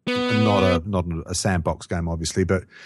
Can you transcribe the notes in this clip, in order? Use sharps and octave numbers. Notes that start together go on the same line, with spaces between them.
B3